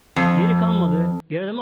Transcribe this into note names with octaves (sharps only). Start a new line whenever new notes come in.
F2